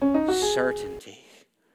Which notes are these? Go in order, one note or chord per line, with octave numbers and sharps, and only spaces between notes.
C#4
D#4
F#4
G#4